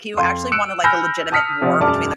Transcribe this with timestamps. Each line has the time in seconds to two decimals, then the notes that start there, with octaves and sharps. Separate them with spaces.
0.17 F2 F5 C6
0.52 E6 F#6 C#7 D7 E7
0.84 G#5 B5 E6 F6 G6 A#6
1.32 A5 D#6 F6 B6 C#7
1.61 C3 F3
1.80 E1 F#2 D5 A5 D6 F6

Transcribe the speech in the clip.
he actually wanted like a legitimate war between the